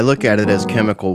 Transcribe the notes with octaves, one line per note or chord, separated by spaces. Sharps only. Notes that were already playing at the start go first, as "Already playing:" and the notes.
G#2
D#3 F#3 B3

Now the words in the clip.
look at it as chemical